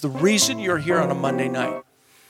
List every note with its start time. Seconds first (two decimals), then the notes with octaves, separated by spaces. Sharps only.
0.15 C4 C5 C#5
0.42 A2 E4 E5 C6
0.72 E2 F6
0.90 F3 D#4 F#4 A#4 B4 C#5
1.24 B3 E4 F4 G4 C5 C#5
1.61 D#4 C5 E5 C#6